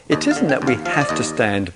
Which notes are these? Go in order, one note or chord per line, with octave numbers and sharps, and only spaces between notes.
D#2 D#5
F5
D3
G5
D#2
F5
F3 F5
D#5
D5
D#2 D#5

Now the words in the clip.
it isn't that we have to stand